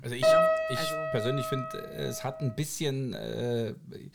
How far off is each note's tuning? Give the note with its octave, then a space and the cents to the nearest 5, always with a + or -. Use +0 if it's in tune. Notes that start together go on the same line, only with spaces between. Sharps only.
D#5 +45